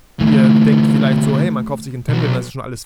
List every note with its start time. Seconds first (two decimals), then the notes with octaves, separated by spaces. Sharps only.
0.20 D2 E3 A3
2.09 B1 F#3